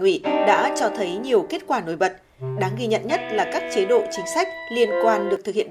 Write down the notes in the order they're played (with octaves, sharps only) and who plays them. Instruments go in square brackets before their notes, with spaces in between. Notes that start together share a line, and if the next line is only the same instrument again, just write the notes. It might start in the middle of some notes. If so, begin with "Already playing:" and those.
[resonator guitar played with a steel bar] F#3 G3 C4 D4 D#4 G4
[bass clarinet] C3
[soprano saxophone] B3 [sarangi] E4
[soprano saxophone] B5
[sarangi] F4 [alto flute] C5